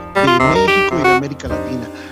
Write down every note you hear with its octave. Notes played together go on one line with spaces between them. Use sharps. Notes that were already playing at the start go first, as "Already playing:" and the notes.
G3
F4
C3
A#4
G4
C3
F#4